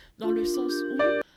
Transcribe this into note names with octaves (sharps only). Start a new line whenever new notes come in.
D4 F4
G4 A#4
D4
G4 A#4
D4
G4 A#4 D5